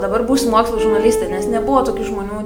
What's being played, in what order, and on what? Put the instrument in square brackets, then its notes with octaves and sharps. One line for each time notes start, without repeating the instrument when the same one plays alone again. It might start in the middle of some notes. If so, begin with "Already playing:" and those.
Already playing: [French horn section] B4
A#2 G3 A#3 A#4
F3 G#3 C4 D#4 A4
F3 G#3 C#4 G#4
B2 G3 C4 G4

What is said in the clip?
dabar būsiu mokslo žurnalistė, nes nebuvo tokių žmonių